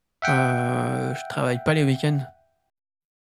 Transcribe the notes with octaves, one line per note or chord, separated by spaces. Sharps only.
E5 F#5 G5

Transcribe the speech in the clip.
Euh, je travaille pas les week-ends.